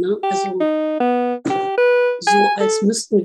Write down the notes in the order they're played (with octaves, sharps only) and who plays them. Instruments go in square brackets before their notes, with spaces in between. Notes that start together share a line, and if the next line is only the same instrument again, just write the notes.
[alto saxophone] G4
D#4
B3
G4
B4
G#5
A4